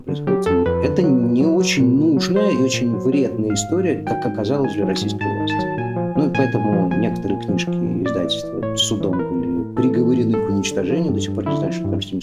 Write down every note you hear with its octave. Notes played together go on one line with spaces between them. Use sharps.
D3
F#3 G4
F2 A4
F2 B4
D3
F#3
A#2
F#3
F#3
A#2
A#2
F#3
F#3 C5
A#2
A#2
F#3
F#3
A#2
G#2 F5
G#2
D#3
F#3 G5
G#2
G#2
D#3 G#5
F#3
G#2
G#2 A5
D#3
A5
F#3
A#2 G#5
F3
F3
A#2 G#5
A#2
F3
F3 G#5
A#2
A#2
F3
F3
A#2
A2 D5
E3
E3
A2 C#5
A2
E3
B4
E3 A#4
A2
A2
E3 A4
E3
A2
G2 A4
G2
D3
F3
G2
G2
D3 E4
F3
G2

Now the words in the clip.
происходит в мире. Это не очень нужная и очень вредная история, как оказалось для российской власти. Ну и поэтому некоторые книжки издательства судом были приговорены к уничтожению. До сих пор не знаю, что там с ними